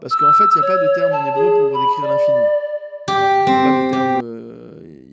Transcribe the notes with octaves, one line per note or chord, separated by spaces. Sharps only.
E6
C#5
A5
G#4
B5
D5
G4
C4
G4